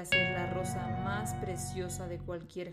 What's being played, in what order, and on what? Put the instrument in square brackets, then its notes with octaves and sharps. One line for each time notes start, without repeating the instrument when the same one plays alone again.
[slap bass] F#1 F3 [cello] A#2 F#5 [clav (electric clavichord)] C#5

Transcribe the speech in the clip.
a ser la rosa más preciosa de cualquier